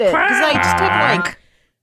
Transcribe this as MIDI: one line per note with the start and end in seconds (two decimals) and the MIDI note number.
0.21 0.42 90
0.53 1.28 53
0.53 1.13 81
0.53 1.13 89
1.13 1.23 89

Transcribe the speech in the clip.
it because I just took like